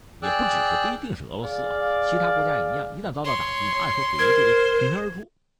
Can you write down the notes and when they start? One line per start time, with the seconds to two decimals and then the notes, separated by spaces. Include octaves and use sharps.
0.23 G#4 D5 G5 D6 E6 F#6
1.44 G#4 D5 F5
3.24 C#5 C6
4.19 A#4 C5 G#6